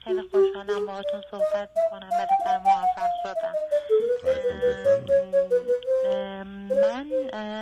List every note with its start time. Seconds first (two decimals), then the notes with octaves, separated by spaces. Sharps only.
0.08 F#4
0.33 G4
0.68 G#4
1.04 D5
1.40 D#5
1.76 E5
2.11 F5
2.29 G5
2.41 F5
2.47 F#5
2.65 G5
2.83 F#5
3.01 F5
3.18 F5
3.36 E5
3.53 D#5
3.71 D5
3.89 A4
4.01 A#4
4.07 B4
4.26 C5
4.43 B4
4.62 B4
4.85 C#5
5.09 C#5
5.33 C#5
5.51 B4
5.68 B4
5.86 C5
6.70 C5
6.75 C#5
7.11 C5